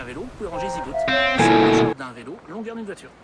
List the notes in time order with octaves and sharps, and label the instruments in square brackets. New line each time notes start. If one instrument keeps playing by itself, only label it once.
[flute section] C5 G5 A#5
E5 F5
[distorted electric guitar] C4 [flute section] C#5 F5
[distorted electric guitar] D2 B2 [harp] A#3 G#5 [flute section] E4 F4 A4